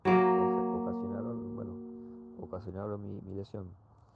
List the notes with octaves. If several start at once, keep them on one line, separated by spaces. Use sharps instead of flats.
F#3 A#3